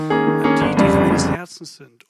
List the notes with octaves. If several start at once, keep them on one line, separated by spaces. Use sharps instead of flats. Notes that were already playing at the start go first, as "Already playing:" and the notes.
Already playing: D#3
A#3 C#4 G#4
D#3
A#3 C#4 G#4
G1
F2 C#3 G3
G1
F2 C#3 G3